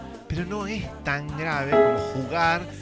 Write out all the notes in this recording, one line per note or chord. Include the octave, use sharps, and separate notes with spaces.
G#4 E5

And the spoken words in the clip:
pero no es tan grave como jugar